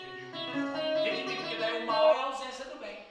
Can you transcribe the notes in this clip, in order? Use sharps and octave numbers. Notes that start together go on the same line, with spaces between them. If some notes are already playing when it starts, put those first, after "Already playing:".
Already playing: F#4
E4
B3
C#4
D#4
E4
F#4
F#4
F#4
E4
E4
D#4